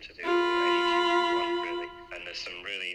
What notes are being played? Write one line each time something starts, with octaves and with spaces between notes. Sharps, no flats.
F4 B5